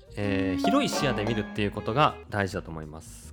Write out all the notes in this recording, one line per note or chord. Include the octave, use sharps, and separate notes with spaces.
C#4
G#3 F5
F#3 A3 G4
G#5
G#4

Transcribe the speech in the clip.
えー広い視野で見るっていうことが大事だと思います。